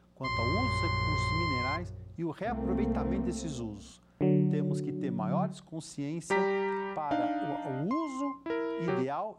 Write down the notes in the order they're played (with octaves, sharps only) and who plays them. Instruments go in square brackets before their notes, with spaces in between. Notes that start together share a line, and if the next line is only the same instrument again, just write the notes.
[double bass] A#1 F#2 [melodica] C6
[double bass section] C2 A3 A#3 C4
[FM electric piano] D3 F#3
[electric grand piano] G3 G4 A#5 B6
D4 D#4 F5
C6
E4 A#4
F#3 G4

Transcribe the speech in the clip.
quanto ao uso dos recursos minerais e o reaproveitamento desses usos. Temos que ter maiores consciência para o, o uso ideal